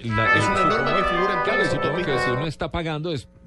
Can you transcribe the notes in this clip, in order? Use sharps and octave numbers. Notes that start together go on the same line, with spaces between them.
E4
B2 G3 B3 A4
B4
E5
F#5
B2 G3 B3 E5
D5
C5
B4
E2 B2 G3 C4 A4
G4
A4
G4
E2 B2 G3 C4 F#4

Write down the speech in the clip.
la- es eh, una norma que figura en todas claro, y las supongo que autopistas. si uno está pagando es